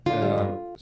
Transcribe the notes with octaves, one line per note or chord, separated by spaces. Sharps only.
D3 F4
G3
G2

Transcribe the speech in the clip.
Eh,